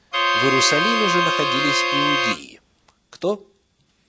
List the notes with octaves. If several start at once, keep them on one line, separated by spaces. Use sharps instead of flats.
F4 C5 C#5 C6 D#6 G6